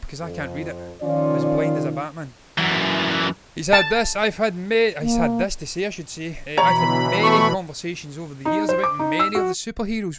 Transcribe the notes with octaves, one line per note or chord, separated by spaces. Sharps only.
F2
D#3 F3 C#4 F4 D5
F#2 E3
A5
A#3
B2 E3 C#5 A#5 B5
A3 C#6
D#4
C5
D6
D#4
E6
F#4